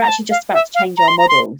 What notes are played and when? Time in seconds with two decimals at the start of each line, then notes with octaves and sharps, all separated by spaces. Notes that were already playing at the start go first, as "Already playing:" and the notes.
0.02 A#5
0.08 A5
0.31 F5
0.54 E5
0.75 F5
0.98 A#5
1.08 C6
1.18 A#5
1.29 C6